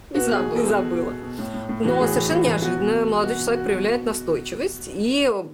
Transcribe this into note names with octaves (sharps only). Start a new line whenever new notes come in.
B2 F#4
B2
G#4
B2
A4
B2
B2
B2
B2
B2
A2
A2
A2
E3 F#4
A2 G#4
E3
E3
E3
B2 F#4
B2
B2
B2
B2 F#4
B2
B2 F#4
B2
B2
B2